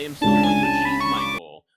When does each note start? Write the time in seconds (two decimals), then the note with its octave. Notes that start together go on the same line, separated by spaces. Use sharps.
0.21 C#2 C#3 G#3 D4 A5
0.43 G#5
0.63 A5
0.85 B5
1.00 C#6
1.17 D6